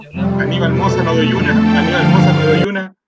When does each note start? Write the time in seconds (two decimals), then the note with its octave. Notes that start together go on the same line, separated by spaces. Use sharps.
0.12 F2 C3 G3
0.73 B2 A3 A4
1.33 F2 D3 A3 A4
1.64 G5
1.94 G2 D3 F3 F5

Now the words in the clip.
ya hablamos. Aníbal Moza no doy una, Aníbal Moza no doy una